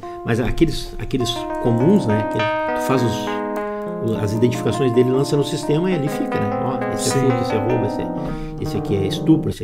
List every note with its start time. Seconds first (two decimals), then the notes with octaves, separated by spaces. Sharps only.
0.03 F4
1.21 F4
1.36 D#4
1.50 D#4
1.65 C4
1.80 D4
2.10 D#4
2.39 D#4
2.68 B3
2.98 G#3
3.27 G#3
3.57 G#3
3.87 F3
4.16 D4
4.35 D#4
4.55 F4
4.70 D#4
4.74 F4
4.94 D#4
5.14 D4
5.34 D4
5.63 D#4
5.92 C4
6.07 G#3
6.12 B3
6.32 B3
6.52 C4
6.81 G#3
7.10 B3
7.30 C4
7.50 D4
7.70 D#4
7.99 F3
8.17 D3
8.28 D#3
8.58 D3
8.66 D#3
8.74 D3
8.87 F3
8.97 D#3
9.06 F3
9.16 G3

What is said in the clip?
Mas aqueles, aqueles comuns, né? Aqueles, tu faz os, as identificações dele, lança no sistema e ali fica, né? Ó, esse Sim. é furto, esse é roubo, esse, é, esse aqui é estupro, esse